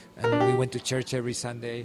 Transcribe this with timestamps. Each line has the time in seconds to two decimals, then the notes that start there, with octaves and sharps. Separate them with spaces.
0.24 A#4
0.32 D4
0.40 G4